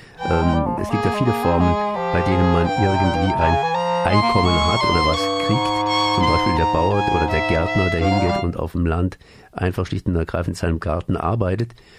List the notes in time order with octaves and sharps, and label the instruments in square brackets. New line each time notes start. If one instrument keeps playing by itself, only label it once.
[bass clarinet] E3 [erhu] G5
[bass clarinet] F3
G#3
G3
F3
G#3
[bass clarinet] A#3 [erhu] G#4
[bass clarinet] A#3
G#3
[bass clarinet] A#3 [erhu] G#4
[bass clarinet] C4
[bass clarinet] G#3 [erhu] G#4
[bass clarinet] F3 [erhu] G4
[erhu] G#4
[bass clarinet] G2 [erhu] G5
[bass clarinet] G#2
A#2
C3
A#2
G2
C3
[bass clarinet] C3 [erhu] G#5
[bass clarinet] C#3
E3
[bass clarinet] F3 [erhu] A#5
[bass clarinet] G#3 [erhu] C6
[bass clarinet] A#3
A#3
[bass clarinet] G#3 [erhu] C#6
[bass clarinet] C3
[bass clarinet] A#2 [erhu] C6
[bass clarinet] G#2
G2
[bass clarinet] G2 [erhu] C#6
[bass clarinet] G#2
[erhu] C#6
C6
[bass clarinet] G#2 [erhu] A#5
[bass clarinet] G#2 [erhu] G#5
[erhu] E5
E5
[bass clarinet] G2 [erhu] F5
[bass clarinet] G#2
A#2
G3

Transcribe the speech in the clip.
Ähm, es gibt ja viele Formen, bei denen man irgendwie ein Einkommen hat oder was kriegt. Zum Beispiel der Bauer oder der Gärtner, der hingeht und auf dem Land einfach schlicht und ergreifend in seinem Garten arbeitet,